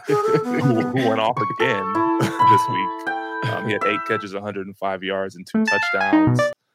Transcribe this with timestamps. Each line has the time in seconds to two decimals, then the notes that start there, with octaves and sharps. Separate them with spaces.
0.08 G#4
0.24 A4
0.44 B3
0.61 B3
0.74 B3
0.99 C4
1.37 C#6
1.60 A4
1.95 E4
2.39 B5
3.07 G5
3.81 E5
5.54 A3
5.68 A5
5.83 F5
6.01 G#5
6.13 D#4
6.27 B2
6.39 D5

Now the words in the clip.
who, who went off again this week. Um, he had eight catches, 105 yards, and two touchdowns.